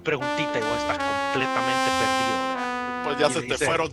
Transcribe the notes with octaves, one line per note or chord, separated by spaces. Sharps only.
D4
D4
C#4
C4
B3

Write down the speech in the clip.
preguntita y vos estás completamente perdido, vea. Pues ya se te fueron